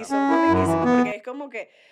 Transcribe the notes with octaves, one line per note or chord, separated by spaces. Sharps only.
C#4
E4
F#2
E3
B3